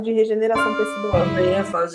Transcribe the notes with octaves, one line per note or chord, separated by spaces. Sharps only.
C#4 D5 C6 F6
G2 C#3 F#3 G#3 E4